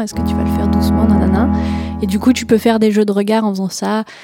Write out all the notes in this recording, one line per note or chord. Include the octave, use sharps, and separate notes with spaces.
E2 G#3